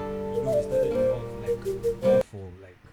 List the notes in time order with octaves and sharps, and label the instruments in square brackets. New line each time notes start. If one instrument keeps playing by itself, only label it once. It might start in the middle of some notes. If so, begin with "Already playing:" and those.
Already playing: [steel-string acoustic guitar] G2 D3 G3 D4 A4
[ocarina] A#4
E5
D5
C5
A#4
[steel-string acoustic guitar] A#2 G3 A#3 [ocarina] C5
[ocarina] A#4
G4
A#4
[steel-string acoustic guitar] C3 G3 A#3 [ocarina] C5